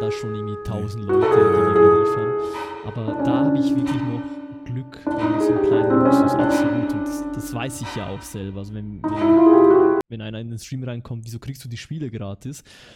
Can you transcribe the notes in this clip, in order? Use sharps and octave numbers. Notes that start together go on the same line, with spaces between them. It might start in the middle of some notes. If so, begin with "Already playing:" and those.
Already playing: G#4
F#4
A4
G#4
G#4
G#4
D4
C#4
D4
D4
D#4
G#4
G4
D4
C4
C#4
C#4
D4
D#4
E4
F4
G#4
G4
F#4